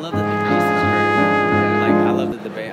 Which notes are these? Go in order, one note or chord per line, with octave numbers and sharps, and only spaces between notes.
G#2 G#4
F3 G#3 D4 F4
G#2
F3 G#3 D4 F4
G#2
F3 G#3 D4 F4